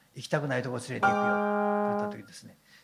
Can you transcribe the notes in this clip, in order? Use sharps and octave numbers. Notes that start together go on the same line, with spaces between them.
G#3 G5 D6 F6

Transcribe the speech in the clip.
行きたくないとこ連れて行くよ。って言った時ですね、